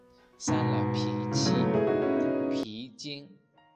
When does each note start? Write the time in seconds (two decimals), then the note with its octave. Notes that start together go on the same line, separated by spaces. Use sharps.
0.47 G#2 B2
1.31 A2 C#3
1.46 F#3 A3
1.55 B3
1.59 A3 C#4
1.74 E4 G#4
1.87 D#4 F#4
2.02 C#4 E4
2.16 B3 D#4